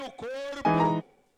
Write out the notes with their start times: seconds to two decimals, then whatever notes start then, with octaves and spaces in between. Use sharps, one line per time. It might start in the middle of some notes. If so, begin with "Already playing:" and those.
0.65 E3 G#3 D#4 G#5
0.80 A#5